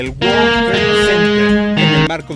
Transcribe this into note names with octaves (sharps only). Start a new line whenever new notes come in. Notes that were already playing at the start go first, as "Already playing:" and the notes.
A#3
G#3
D#3